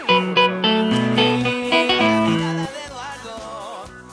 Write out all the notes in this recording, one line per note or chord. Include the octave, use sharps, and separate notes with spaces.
F#3 B4
F#3 B4
A3 A4
B2
B3 A4
B3
B3 E4
F#4
A2 E4
E3